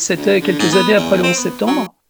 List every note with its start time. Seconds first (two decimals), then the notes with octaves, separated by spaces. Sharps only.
0.16 D2
0.41 D3
0.59 G#2
0.72 B3
0.96 E2
1.23 C4
1.37 B3
1.67 F#3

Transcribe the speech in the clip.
C'était quelques années après le 11 septembre